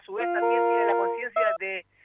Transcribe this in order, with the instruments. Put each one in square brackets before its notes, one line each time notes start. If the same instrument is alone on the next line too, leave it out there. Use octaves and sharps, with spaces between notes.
[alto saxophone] F4
[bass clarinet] A#4
[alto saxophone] E5